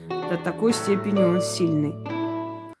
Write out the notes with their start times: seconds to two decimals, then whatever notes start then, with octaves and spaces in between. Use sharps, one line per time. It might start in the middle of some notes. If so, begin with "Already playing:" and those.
Already playing: E2 E3
0.10 F#4
0.22 D4
0.69 A2 F#3 A3
1.16 D5
2.06 D4
2.10 E4